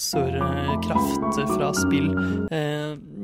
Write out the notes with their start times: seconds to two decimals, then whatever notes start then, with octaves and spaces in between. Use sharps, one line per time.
0.13 F2 F5
0.41 F2 D6
0.68 A3 B5
0.95 C#2 B5
1.22 A3 C#6
1.49 F#3 D6
1.77 F#2 F6
2.04 F#2
2.17 F6
2.30 G#3